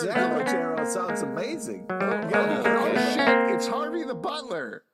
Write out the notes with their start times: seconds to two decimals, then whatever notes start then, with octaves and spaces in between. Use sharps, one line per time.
0.15 A3 B3
0.40 C4
0.46 B3 C#4
0.77 A#3 C4
1.09 G#3 A#3
1.90 F#3
2.00 G3
2.11 G#3
2.22 A3
2.33 G#3 A#3
2.65 G#3 A#3
2.96 A3 B3
3.19 C#4
3.27 A#3 C4